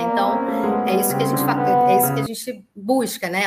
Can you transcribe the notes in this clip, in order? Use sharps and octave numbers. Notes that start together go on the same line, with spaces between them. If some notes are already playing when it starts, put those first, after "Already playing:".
Already playing: A#3 B3
C4
C#4
A3
G#3 B3
G3
C#3 C4
D3
B3
C#3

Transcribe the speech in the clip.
Então é isso que a gente é isso que a gente busca, né?